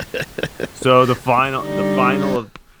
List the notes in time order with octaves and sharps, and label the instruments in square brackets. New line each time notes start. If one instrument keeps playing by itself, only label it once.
[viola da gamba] D3 G3 D#4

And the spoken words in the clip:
so the final, the final of